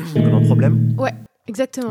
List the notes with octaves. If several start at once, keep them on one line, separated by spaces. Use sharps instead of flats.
A#2 D#3 G#3 A3